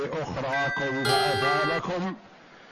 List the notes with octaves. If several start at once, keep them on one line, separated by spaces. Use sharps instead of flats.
G6 B6
G4 G#4 F6
D6 B6